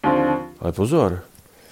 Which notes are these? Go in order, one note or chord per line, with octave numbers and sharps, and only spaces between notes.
D#2 D3 F3 C4 F4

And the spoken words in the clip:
Ale pozor,